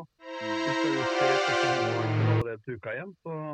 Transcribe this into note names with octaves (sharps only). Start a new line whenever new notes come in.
E4 C5 A#5
F4 G4 C5 D5 F#5 F6
A2 D#3